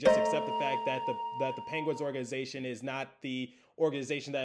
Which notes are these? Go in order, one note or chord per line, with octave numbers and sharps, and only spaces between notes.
A3 C5 D#5 A#5